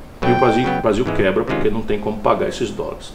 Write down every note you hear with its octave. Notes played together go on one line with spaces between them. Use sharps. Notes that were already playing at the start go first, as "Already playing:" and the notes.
B2 F#3 A3 G5
C#3 F#3 B3
G#2 E3 G#3
C3 D#3 G#3 C#4 F4